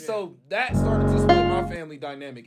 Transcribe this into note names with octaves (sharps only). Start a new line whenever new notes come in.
F#1 G#3
F4